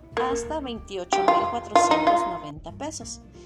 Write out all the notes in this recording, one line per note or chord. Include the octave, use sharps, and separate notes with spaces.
A#3
G4
F4
F4
D#4
F4